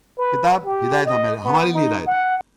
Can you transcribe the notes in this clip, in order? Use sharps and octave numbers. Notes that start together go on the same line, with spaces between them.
B4
G4
D#5
B3
D#4
F#5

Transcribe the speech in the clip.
کتاب ہدایت ہمارے ہمارے لیے ہدایت.